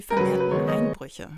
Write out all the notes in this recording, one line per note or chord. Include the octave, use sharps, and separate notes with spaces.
A#4
C#3 F#3 C#4 B4
B4
D#3 G#3 B3 C#5
D#5